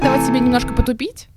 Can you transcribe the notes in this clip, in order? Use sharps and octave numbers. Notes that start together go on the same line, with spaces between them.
C3 E3 A3 G#5